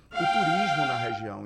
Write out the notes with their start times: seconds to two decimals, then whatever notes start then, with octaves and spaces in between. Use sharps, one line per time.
0.16 F5 G5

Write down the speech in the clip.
o turismo na região.